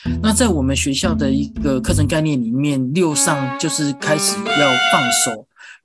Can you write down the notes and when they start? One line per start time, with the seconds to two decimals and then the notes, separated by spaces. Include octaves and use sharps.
0.05 E2 F4
1.04 E2 A3
1.56 D2 A3
1.88 G1 F#3
3.13 C#4
4.01 G3
4.47 F5 F#5